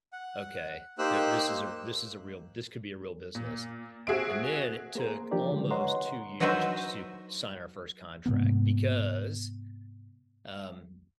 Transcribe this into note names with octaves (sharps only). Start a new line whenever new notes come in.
F#5
A#3 D#4 G4 C5 E6 F#6
A#2
C4 F#4 G#4 E5 D7
A#3 G#4 C5 A#5
F3 D4 F4 G4 A#4 D5
D3 F#3 G#3
B4 C#5 D#5 F#5 A#5 C6
F#3 D#4 F#4 B4 C5 E5
G#2 C3 A#3 B3